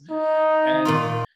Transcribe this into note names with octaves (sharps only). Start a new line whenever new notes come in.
D#4
A#2 D#3 F4